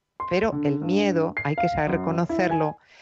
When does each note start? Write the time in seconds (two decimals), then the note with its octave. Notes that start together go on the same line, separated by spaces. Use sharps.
0.20 C6
0.52 D3
0.82 G2
1.37 C7
1.58 F5
1.87 F#2
2.29 E4
2.51 G#5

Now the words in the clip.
pero el miedo hay que saber reconocerlo